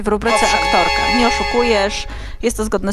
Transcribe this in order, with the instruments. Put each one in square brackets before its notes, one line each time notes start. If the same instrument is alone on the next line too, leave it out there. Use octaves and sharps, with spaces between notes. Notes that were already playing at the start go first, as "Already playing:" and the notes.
[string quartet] G#4 C#5 G#5 A5